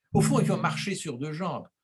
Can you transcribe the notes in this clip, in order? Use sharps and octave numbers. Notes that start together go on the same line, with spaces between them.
C3 D#3 A3 C4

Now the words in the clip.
Au fond, il faut marcher sur deux jambes.